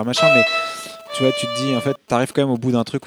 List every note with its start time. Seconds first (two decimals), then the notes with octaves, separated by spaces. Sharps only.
0.16 E5
1.09 D5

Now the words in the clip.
Machin, mais tu vois, tu te dis, en fait, tu arrives quand même au bout d'un truc